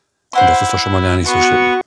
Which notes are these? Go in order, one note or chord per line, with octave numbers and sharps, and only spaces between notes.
E4 C5 F#5 C6
B3 F#4 B4 C6 C#6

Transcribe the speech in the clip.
und das ist doch schon mal gar nicht so schlimm.